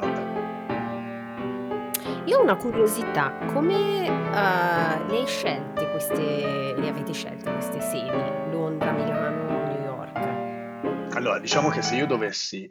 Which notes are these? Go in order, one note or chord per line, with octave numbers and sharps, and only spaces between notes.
C3 F3 A3 G4
G#4
A#2 G3 G4
B2 G3
G#4
C3 F3 G#3
G#4
D3 F3 A3
F#4
G4
C3 E3 A3
A4
G#4
C3 E3 G3 G#4
A4
A#4
D3 F3 A3
C#5
C3 D#3 G#3
D5
C#3 F3 G#3 D5
D#5
C#3 F#3 A3
B2 F#3 A3 D5
E5
D5
C3 D#3 G#3 C#5
A#2 F#3 A3 D5
E5
D#5
C3 D#3 G3 E5
A#2 G3 F5
C#3 F3 G#3
A2 E3 G#3 G5
F#5